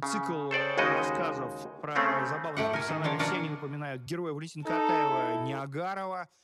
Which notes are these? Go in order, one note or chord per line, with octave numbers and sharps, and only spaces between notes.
C#3
A4 C5 D5 G5
D#2 C#3 G#3 D#4 F#4 D#5
C#3 A3 C4 C#4
A2 A3 G4 F#5
A#4 G#5
D#3
D#3 F3 D4 C#5 D5
B2 D4 F#4 A#4 F#5 G#5
D#4 A4
E4